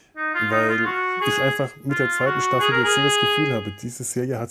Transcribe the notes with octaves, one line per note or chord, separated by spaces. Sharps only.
D#4
F4
D#4
F4
F#4
G#4
F4
F4
F#4
G#4
A#4
G#4